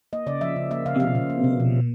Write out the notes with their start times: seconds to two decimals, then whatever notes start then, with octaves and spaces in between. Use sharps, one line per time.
0.13 A#3 D#5
0.26 C#3 D5
0.41 F3 E5
0.56 C#3
0.71 A#3 E5
0.86 C#3 F5
1.00 F3 F5
1.15 C#3
1.30 A#3
1.44 C3
1.60 F3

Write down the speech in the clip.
o, o